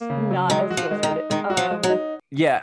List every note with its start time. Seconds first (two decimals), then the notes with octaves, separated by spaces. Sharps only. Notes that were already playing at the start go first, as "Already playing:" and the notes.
Already playing: A#3
0.10 C#3
0.31 F#3
0.50 D#3 G#3
0.70 F#4
0.77 F3
0.91 G#3
1.03 D#3
1.11 D#4
1.30 D#3 G#3
1.50 F#4
1.57 F3
1.71 G#3
1.83 F#3
1.90 D#4